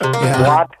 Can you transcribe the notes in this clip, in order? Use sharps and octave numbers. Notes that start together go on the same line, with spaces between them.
C3
A#3
F3
C3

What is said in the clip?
Yeah. what?